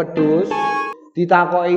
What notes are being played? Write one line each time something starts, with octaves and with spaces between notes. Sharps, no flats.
G#3 C4 D4
G#4 A4 G#5 A5 C#6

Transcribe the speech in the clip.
wedus ditakoki